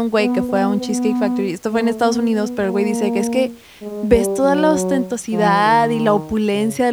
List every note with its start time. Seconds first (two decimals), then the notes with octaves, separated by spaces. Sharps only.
0.19 B3
0.49 B3
0.79 B3
1.70 A3
2.01 B3
2.31 B3
2.61 A#3
3.81 G#3
4.11 G3
4.42 F#3
5.32 F3
5.62 D#3
6.52 C#3